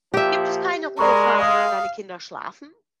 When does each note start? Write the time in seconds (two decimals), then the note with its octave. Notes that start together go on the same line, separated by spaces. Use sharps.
0.14 A#2 F3 G4 E5
0.99 G#3 A#4 D5 B5 C#6
1.42 F5 D#6